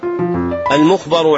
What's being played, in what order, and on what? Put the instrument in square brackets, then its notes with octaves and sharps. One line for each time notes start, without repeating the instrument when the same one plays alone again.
[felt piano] F4
F3
F2
D5
B5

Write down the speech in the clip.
المخبر